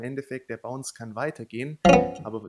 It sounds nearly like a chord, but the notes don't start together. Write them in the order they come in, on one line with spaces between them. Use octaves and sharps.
F3 C#4 B3